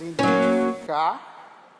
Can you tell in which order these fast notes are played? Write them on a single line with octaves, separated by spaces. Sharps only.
C#4 F#3 A#3